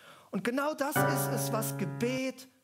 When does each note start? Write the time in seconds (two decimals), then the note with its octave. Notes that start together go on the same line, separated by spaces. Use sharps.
0.96 C#3 G3 F#5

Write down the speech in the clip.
Und genau das ist es, was Gebet